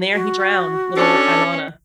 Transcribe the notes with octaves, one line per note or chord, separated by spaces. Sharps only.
F#4
C#4 D4 A4